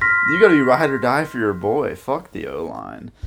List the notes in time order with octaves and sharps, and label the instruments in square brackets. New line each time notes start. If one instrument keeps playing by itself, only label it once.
[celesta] C6 F6 A#6 B6